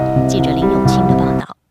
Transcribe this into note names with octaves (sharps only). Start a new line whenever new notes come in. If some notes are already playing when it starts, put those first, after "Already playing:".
Already playing: C2 D#5
C3
C2
G3
C2
C3